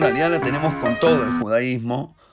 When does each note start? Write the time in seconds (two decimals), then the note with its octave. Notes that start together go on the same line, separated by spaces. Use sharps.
0.01 G4
0.42 C#2
0.86 D#5
1.07 E2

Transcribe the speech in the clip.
realidad la tenemos con todo el judaísmo,